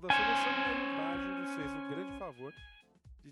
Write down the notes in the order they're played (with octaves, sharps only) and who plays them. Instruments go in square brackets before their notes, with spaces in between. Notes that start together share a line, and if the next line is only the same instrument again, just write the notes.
[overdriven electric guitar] C#4 C5 [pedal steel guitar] G#5